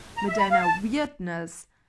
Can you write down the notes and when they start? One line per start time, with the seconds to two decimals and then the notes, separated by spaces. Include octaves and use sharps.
0.17 A#5
0.28 E5
0.39 B5
0.50 F5
0.62 A5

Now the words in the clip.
mit deiner Weirdness,